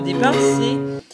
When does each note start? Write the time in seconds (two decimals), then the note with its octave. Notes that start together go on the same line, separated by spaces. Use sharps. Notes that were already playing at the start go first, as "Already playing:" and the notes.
Already playing: C#3
0.13 B3 F4
0.33 C#3 G#4